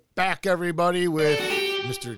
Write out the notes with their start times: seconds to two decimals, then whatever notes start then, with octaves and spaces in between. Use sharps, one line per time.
1.19 D5
1.29 A4
1.40 F#4
1.50 G4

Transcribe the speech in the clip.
back, everybody, with Mr.